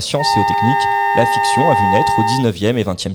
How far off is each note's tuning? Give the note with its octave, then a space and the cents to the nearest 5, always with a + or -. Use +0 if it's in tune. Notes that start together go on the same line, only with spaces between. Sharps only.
G4 +45 A#5 -40